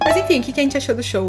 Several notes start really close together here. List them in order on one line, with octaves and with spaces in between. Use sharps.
G#5 A5 E5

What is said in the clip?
Mas enfim, o que que a gente achou do show?